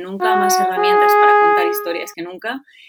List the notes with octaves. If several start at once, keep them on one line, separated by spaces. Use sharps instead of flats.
F#4
G#4